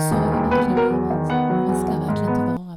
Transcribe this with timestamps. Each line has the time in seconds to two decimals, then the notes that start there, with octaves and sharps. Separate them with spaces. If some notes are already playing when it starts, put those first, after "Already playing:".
Already playing: D#3
0.11 E1
0.32 D#2
0.51 B3 B4
0.70 F#3
0.77 A#4
0.90 E2
1.10 D#3
1.30 B3 F#5
1.50 F#3
1.69 E2
1.88 D#3
2.09 G#2
2.27 B3